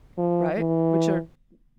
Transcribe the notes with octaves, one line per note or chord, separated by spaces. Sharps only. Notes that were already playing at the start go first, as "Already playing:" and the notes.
F3
E3